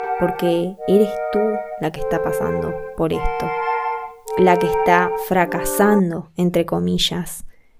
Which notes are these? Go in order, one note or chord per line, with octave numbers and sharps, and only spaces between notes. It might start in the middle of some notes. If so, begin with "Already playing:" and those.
Already playing: G4 A#4 F#5 A5
A#4 D#5 F#5
A4 C5 G5
A#4 F#5 A5 C6
A4 C5 G5 A#5
D4 G4 C5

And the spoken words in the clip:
porque eres tú la que está pasando por esto, la que está fracasando, entre comillas,